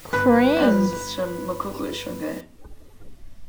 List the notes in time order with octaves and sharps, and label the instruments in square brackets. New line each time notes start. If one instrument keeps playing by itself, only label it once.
[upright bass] G1 [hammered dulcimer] B4